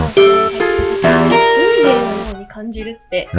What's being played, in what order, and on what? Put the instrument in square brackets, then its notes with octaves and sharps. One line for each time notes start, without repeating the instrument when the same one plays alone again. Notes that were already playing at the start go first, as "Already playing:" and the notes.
[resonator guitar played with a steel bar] F#2 A3 [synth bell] G4
[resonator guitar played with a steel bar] F4 G#4 A4
[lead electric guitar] E2 [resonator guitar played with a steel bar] F4 D5 E5
[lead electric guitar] A#4
[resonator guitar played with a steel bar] F2 G3 G4